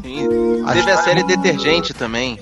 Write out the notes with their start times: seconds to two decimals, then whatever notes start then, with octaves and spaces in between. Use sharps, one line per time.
0.15 A#3 D#4 F4 A#4
0.72 B4 G#5 A5 B5 F6
1.11 F#3 G3 C#4
1.55 C4 F#4 G#4 B4 E6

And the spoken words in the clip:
Sim. A Teve a história série Detergente também.